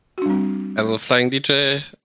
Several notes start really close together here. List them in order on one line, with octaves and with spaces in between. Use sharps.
F#4 D4 G3 C4